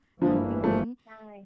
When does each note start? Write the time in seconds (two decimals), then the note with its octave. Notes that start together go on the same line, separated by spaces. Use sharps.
0.21 G1 G2 D3 E3 F3 A#3
0.64 F3 A3